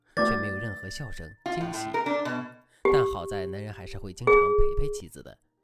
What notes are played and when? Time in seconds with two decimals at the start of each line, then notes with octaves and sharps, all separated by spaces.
0.17 E3 A3 F#4 B4 D5 D6 A6
1.46 F4
1.61 A2
1.74 A2
1.94 A#4
2.06 D4
2.25 B2
2.85 G4
4.27 G#4